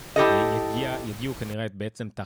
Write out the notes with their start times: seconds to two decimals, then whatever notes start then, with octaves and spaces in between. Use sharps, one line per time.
0.16 E4 G4 A4 D#5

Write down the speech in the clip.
יגיע, יגיעו כנראה בעצם